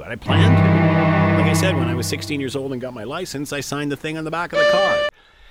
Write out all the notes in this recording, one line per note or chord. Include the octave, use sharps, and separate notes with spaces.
G2 D#3 E3
D5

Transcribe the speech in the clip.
it. I planned to. Like I said, when I was 16 years old and got my license, I signed the thing on the back of the card